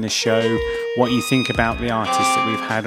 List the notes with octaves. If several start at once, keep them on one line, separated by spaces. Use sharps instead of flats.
A#4
D#6
C4 D6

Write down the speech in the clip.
the show, what you think about the artists that we've had